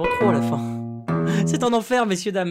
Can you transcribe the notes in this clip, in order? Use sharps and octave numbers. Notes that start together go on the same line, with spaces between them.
B4
A#2
E2